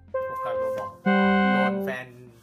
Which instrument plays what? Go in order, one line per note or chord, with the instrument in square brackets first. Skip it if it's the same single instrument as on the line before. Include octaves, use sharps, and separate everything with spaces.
[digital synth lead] C5
[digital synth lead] G3 [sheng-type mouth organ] C5 F#5